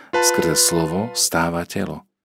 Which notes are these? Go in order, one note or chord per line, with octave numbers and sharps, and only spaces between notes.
F4 B4 A5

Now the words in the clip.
skrze slovo stáva telo.